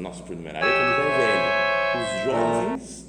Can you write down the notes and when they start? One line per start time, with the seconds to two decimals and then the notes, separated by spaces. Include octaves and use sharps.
0.61 G4 C#5 G#5 E6
1.05 C5 E5
2.30 A#2 A3 A#4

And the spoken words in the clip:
nossa, supernumerário é quando já é velho. Os jovens,